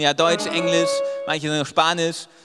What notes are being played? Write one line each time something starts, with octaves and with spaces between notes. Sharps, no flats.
G#4
G#3
D4
E4
C#5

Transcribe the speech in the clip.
Ja, Deutsch, Englisch, manche noch Spanisch.